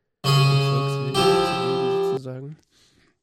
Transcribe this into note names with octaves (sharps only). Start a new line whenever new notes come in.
C#3 C#4 G#4
F3 E4 G4